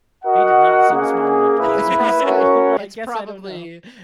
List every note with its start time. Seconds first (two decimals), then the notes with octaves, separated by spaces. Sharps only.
0.24 F#4 A#4 D#5 F#5
0.90 A#3 C#4 G#4
1.57 E4 B4 E5
2.23 C#4 F#4 A#4 C#5 F#5